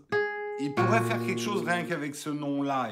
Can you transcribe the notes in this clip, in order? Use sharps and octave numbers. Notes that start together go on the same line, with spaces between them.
G#4
A#2 F#4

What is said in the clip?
faire quelque chose rien qu'avec ce nom-là.